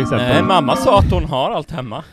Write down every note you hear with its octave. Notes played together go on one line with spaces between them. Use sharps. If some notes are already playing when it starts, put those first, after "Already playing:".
Already playing: A#3 D4 D6
F#3 A#3 D4
G3 C4 D6